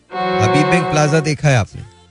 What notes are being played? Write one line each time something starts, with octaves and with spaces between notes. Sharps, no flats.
E3 F#3 F#4 C5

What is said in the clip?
हबीब बैंक प्लाजा देखा है आपने?